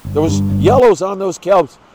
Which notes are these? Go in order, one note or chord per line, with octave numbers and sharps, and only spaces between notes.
G1
G2
G1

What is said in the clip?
There was yellows on those kelps,